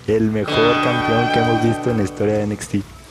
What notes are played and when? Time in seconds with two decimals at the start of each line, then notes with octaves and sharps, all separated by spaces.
0.48 B2 D3 G5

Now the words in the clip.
El mejor campeón que hemos visto en la historia de NXT.